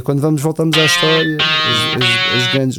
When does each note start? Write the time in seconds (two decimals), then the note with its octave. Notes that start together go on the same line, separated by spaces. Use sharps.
0.74 F3
1.40 D#3
2.02 F#3